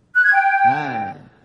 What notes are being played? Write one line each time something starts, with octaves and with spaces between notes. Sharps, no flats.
F#6
G#6
G5